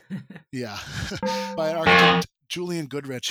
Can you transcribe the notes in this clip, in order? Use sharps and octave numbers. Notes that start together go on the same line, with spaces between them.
G3
F2 F3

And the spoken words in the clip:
yeah. By architect Julian Goodrich.